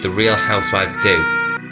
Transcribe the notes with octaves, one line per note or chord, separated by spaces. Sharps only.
A4
A#4